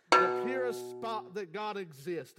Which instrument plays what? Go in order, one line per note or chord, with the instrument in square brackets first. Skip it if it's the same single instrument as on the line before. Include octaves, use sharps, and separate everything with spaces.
[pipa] B2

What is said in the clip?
the purest spot that God exists.